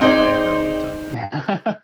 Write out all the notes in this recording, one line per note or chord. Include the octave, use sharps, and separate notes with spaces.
C4 D#4 G#4 C5 D5